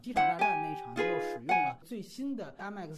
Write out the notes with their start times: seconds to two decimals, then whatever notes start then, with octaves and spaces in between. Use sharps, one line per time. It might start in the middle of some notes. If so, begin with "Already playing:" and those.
0.16 E4 C5 F#5
0.39 G4 G#5
0.96 D#4 F4 G#4 B4
1.49 F#5 G#5